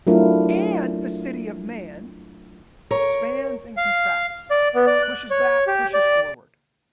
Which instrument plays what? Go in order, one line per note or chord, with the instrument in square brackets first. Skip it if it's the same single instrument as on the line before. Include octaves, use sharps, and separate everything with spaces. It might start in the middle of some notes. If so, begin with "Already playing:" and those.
[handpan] F#3 A3 D4 E4 F4 A#4
[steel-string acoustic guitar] A#4 C#5
[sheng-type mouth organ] F5
D5
B3
D5
F#6
C#5
G4
D5